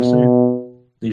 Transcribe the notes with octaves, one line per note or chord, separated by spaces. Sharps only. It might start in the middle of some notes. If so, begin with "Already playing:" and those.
Already playing: B2